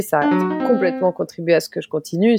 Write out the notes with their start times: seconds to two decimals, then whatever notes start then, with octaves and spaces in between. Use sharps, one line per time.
0.22 D4
0.31 F#3
0.41 F#4
0.50 D#4
0.60 C4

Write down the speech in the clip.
Ça a complètement contribué à ce que je continue.